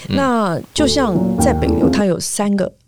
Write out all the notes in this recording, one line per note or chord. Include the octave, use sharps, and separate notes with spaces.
D2
A#2 F#3
D#2 G5
E2 A3
A3 C4 F4 G#4